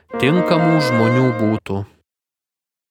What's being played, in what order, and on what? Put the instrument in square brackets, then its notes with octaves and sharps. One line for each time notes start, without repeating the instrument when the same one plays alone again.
[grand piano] A#3 [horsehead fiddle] C5
[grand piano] D#4
F5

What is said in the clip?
tinkamų žmonių būtų.